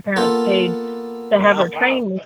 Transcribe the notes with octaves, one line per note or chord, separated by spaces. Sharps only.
A#3 B3 F4 A4